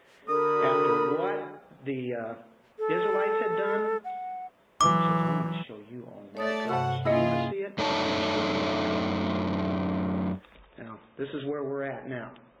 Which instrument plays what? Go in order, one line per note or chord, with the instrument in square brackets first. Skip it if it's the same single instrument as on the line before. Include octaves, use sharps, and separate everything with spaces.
[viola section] D3 F#4 B5 [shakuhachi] A#4 [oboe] D#6
[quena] A4
F#5
[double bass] E3 F#3 [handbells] D6
[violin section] A3 D5 [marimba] C#5 D#6 A6
[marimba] G2 C3 [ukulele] F#4 C5 A5 [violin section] F#5
[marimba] C3 A#3 C#4 [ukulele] E4 D#5 [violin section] F4 G#4
[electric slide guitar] F#2 A3 D4 D#4 C#5 A5